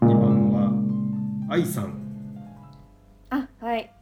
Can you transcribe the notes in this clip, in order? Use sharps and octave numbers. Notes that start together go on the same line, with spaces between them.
A#2 C#3 G#3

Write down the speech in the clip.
2番は 愛さん。あはい。